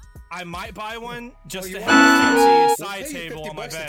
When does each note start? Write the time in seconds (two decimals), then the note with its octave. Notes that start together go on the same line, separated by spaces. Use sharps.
1.88 B3 C#4 E4 A5 F#6
2.32 A#4 G#5